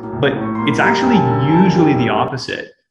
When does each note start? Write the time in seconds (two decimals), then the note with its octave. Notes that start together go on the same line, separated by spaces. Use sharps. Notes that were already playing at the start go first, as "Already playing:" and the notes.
Already playing: A#1 A2 F#3 A#3
0.13 A#1
0.36 A2
0.42 C#6
0.55 A#3 C6
0.68 B5
0.81 G3 A#5
0.97 G5
1.04 F#2 G#5
1.11 A5
1.26 D3
1.42 G#5
1.49 F#2 A5
1.60 G#5
1.72 G3 G5
1.95 F#2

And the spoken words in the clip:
But it's actually usually the opposite.